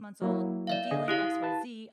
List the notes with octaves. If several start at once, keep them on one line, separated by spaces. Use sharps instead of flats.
F#3 A#3 E4
D5 E5 F5
D3 G#4 D#5
E4 G4 F5 D#6
B4 A5